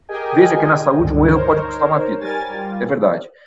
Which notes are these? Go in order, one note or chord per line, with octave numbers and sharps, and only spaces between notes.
G4 G#4 A#4 D#5 G5 G#5
C#2 G2 D3
D#4 A#4 C5 C#5
G3 A#4 G#5 A6
G3 F4